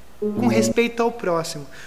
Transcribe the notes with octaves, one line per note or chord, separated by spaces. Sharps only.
G#3
A#2
C#5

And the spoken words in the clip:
com respeito ao próximo.